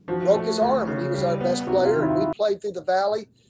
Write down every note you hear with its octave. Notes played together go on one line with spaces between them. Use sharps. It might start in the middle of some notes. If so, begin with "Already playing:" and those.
F3 F#4
A3
D2
C#3
G3
B3
C3 F#4
F4
D#3
E4